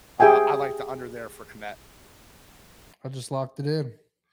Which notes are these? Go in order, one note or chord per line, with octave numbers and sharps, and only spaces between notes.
G4 G#4 E5 G5 G#5